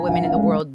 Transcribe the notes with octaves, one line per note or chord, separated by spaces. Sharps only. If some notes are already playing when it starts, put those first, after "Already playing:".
Already playing: G#5 A#5
F3 F5
F5
G#3 C#4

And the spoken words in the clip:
women in the world